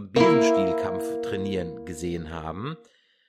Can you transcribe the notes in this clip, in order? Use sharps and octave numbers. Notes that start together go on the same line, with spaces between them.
A#3 E4